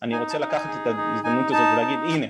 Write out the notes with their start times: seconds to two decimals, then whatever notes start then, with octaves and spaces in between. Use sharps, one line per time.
0.11 D#4 G#5
0.30 A5
0.40 D#4
0.49 G#5
0.68 G#4
0.97 D#4
1.24 D#4 G#5
1.52 D#4 A5
1.81 D#4